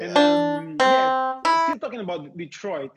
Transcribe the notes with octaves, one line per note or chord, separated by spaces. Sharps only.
D4
C4
E4